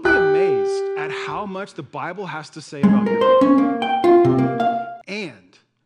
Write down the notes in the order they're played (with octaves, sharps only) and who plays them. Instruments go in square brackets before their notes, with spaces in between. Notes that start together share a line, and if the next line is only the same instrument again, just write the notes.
[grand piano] G4 F#6
[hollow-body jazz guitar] G#3
A#4
C5
C#4
A#3
G5
F4
C3
A#3
F5